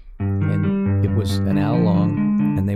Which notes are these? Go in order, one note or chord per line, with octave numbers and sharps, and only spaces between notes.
G2
D#3
G3
G2
G2
G2
D3
F3
D3
G#3
D3